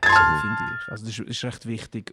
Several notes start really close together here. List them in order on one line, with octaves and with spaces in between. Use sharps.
A6 G#6 C6 A5 F6